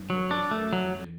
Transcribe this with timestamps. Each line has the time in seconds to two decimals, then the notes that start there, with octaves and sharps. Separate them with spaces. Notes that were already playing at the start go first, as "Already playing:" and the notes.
0.10 F#3
0.31 D4
0.51 A3
0.73 F#3